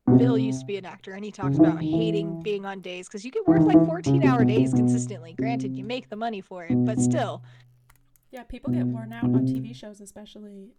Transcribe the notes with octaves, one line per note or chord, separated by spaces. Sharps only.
B2
C3
C#3
D#3
E3
D#3
E3
E3
D#3
E3
C#3
C3
B2
C3
B2
C3
B2
B2
B2
B2
C3